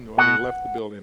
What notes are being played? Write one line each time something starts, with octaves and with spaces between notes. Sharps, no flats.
B2 F#5